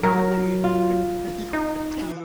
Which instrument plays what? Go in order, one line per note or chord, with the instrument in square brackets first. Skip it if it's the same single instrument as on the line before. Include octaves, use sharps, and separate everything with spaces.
[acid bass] F#3 [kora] A#4
[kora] F4
[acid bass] D#4